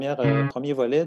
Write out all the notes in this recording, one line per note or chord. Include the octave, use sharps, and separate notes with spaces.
C#3